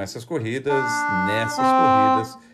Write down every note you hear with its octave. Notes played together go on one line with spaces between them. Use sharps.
D4
C4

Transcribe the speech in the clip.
essas corridas, nessas corridas,